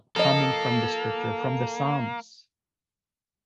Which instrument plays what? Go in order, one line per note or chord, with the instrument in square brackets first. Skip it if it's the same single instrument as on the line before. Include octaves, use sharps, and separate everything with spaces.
[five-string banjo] F3 D#5 [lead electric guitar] A#3 [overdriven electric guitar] A4